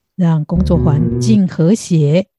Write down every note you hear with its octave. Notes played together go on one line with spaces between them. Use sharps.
D2
B2
A#2
B2